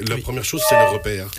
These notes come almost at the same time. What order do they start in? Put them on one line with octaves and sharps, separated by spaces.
D#5 D6 A5 D5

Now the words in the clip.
La Oui. première chose, c'est le repère.